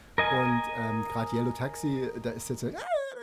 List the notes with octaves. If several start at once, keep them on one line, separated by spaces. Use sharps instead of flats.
A#4 D#5 G#5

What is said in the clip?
Und ähm, gerade Yellow Taxi, da ist jetzt